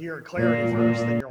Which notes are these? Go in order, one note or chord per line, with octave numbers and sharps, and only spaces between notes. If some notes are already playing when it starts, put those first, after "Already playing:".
A#2
A#2